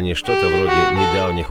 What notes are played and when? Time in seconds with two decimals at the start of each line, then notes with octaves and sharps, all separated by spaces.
0.26 G4
0.68 F#4
0.98 A4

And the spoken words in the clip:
не что-то вроде недавних